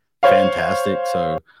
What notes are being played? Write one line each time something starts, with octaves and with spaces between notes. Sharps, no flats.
C5 C#5 F5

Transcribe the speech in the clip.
fantastic. So